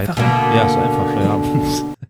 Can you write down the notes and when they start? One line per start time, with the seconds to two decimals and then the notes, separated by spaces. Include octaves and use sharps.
0.17 B2 D3 A#3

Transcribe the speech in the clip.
einfacher. Ja, ist einfacher, ja.